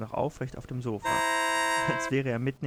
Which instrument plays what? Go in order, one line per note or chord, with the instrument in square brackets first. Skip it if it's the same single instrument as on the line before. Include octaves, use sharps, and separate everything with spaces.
[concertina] E4 C5 [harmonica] A#5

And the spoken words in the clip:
noch aufrecht auf dem Sofa als wäre er mitten